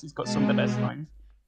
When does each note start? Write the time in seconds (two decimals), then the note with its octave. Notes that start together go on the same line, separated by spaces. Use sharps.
0.21 B2 G#3 A5